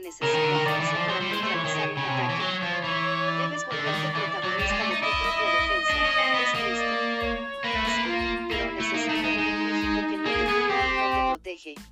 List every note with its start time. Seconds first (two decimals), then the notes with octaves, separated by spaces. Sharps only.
0.22 C#3 A#4
0.33 D#3
0.44 D3
0.55 D#3
0.66 D#3 D5
0.80 E3
0.95 F3
1.09 F#3 C5
1.21 G3
1.31 G#3
1.43 A3
1.53 E3 C#5
1.65 D#3
1.75 D#3
1.96 C#3 C#5
2.08 C3
2.18 B2
2.29 E3
2.40 F#3
2.62 F3
2.84 E3 C#5
3.28 D5
3.72 D#3 D5
3.79 D3
3.86 D#3
4.15 E3
4.44 F#3
4.59 G3
4.69 G#3
4.80 A3
4.91 D#4
5.03 E4 D#5
5.46 D#5
5.90 D4
6.05 C#4
6.18 C4
6.34 B3
6.55 A#3
6.77 D5
7.20 C#5
7.64 A#3 B4
7.75 A3
7.87 A#3
8.07 F4
8.51 A#3 E4
8.80 A3
8.94 A#3 D#4
9.09 A3
9.24 G#3
9.38 G#3 D#4
10.26 A#3 G#4
10.48 B3
10.69 C4 G4